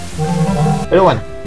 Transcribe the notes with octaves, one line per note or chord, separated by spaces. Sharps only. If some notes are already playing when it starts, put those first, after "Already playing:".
D#3
F3
D#3
G3
D3
D#3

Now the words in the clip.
Pero bueno,